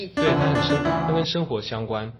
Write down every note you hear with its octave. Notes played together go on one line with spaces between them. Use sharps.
D4
E2 D3 F3 E4
C#4
D4
D4
D2 C#3 E3 E4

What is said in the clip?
对它很生，它跟生活相关。